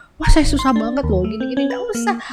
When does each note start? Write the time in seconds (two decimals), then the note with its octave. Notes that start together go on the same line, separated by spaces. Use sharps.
0.24 A#5
0.43 G#1
0.59 C6
0.76 D4
1.03 D#2
1.24 A3
1.40 C4
1.57 C#4
1.70 B4
1.95 A#3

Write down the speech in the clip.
wah saya susah banget loh gini-gini. Nggak usah,